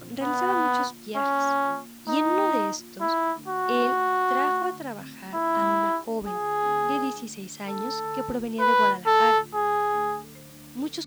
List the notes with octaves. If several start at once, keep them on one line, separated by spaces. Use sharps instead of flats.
B3
C#4
D#4
E4
F#4
E4
G#4
A4
B4
A4
G#4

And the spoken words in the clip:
realizaba muchos viajes y en uno de estos él trajo a trabajar a una joven de 16 años que provenía de Guadalajara. Muchos